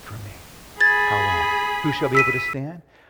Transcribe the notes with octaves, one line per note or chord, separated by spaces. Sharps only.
G#4 B5 G#6 A6
E6 B6 D#7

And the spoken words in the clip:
for me. How long? Who shall be able to stand?